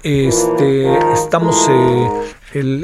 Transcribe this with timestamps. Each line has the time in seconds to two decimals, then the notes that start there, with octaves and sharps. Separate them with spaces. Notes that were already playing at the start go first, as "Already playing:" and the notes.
0.22 A#2 E3 F3 A#3
0.83 G#1 D#3 F3 F4 A#4
1.37 E3 G#3 A3 E4 F4 A#4
1.90 G#2 A#4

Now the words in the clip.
este estamos. Eh, el,